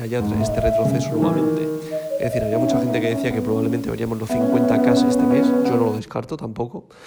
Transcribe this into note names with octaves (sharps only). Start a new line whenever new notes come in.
G#2
A2
E5
D#5
E5
C#3
D#3
E3
D#3
D#5
C#5
E5
D#5
D#4 E5
C#4
B3
D#4
C#4
B3
C#4
B3 E5
C#4
B3
C#4
B3
C#4
B3
C#4
B3
C#4
B3
C#4
B3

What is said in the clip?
haya este retroceso nuevamente. Es decir, había mucha gente que decía que probablemente veríamos los 50K este mes, yo no lo descarto tampoco,